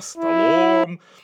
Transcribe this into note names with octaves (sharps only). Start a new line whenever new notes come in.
E4